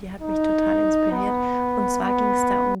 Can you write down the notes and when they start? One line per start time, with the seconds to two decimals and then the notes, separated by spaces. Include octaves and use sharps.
0.22 D#4
1.12 B3
2.02 B3